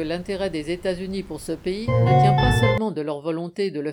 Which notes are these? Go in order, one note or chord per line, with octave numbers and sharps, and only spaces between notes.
A#2 C5
C#3 F#4
G#1 A5
A#2
C5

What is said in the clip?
l'intérêt des États-Unis pour ce pays ne tient pas seulement de leur volonté de le